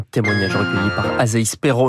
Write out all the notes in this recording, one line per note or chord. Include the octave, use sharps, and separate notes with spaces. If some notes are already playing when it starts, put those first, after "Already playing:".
A#2 G#6 C7
F3 C4 F6
F2
D#3 A#3 F4 C5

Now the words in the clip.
Un témoignage recueilli par Azeis